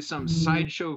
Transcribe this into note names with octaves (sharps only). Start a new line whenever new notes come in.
E3
D#3